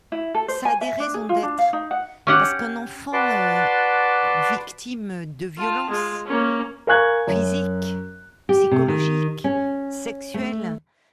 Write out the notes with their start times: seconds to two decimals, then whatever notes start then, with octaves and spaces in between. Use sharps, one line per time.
0.12 E4
0.34 A4
0.48 C5
0.65 G#5
0.81 E5
1.00 D4
1.14 G#4
1.29 F4
1.43 D4
1.59 F5
1.73 D#4
1.91 F#5
2.27 C#4 G4 F#5
3.13 F#4 B4 D5 A5 C6 D6
5.57 F4 A5
5.90 G#3 F4
6.26 A#3 C#4
6.87 A#4 F5 G#5 C#6 F#6 G#6
7.27 F#2
8.49 G4
8.71 C3
8.88 D#3
9.44 C#4
10.34 A3